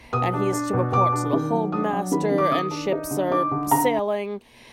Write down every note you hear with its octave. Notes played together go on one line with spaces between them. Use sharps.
B2 D#6
D4
D4
B2
B2 D6
D4
D#3
F#3
D4 D#6
F#3
D#3 B5
D#3
D6
D#3 D#6
D4
D#4
D3
D#4 D6
D3
D3 A#5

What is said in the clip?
and he's to report to the holdmaster, and ships are sailing.